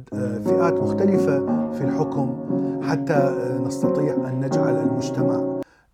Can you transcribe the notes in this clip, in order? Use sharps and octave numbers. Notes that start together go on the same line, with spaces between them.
G#2
F#3 C#4 F#4
G#2
F#3 C#4 F#4
D#2
C#3 F#3
D#2
C#3 F#3
C#3
F#3 C4
C#3
F#3 C4
C3
D#3 F#3 C#4
C3
D#3 F#3 C#4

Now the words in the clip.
فئات مختلفة في الحكم حتى نستطيع أن نجعل المجتمع